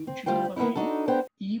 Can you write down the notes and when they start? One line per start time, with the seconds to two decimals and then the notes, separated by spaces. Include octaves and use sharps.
0.07 C4
0.26 D2 G#2 G3 F4 C5 G5
0.56 A#3 B3 C#4 D#4 E4
0.75 D4 D#4 F#4 A4
1.08 B3 C5 G5